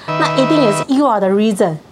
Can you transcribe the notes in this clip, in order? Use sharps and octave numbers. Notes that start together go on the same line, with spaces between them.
D#3 B4 E5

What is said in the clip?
那一定也是 You are the reason。